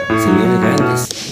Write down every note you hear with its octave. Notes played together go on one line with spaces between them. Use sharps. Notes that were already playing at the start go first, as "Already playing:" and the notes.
Already playing: C#5
A2
F#3
F#3
A2
B2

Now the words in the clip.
señores grandes,